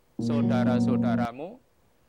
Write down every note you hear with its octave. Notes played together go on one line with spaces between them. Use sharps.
A#2
F#3
B3
B3